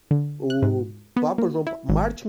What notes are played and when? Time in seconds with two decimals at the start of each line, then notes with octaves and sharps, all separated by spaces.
0.11 D3
0.50 F#6
0.62 G#2
1.16 B3
1.38 A#3
1.67 E4
1.89 G#1